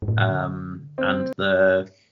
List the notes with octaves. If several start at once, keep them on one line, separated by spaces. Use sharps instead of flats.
G2
A2
D3
C4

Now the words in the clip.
um, and the